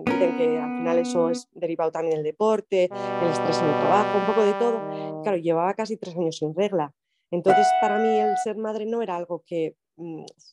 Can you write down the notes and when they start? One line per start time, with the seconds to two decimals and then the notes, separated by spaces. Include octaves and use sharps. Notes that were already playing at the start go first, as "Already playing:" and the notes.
0.07 B3 C#4 A#4
2.92 B2 G3
4.79 D#3
7.48 E5 F#5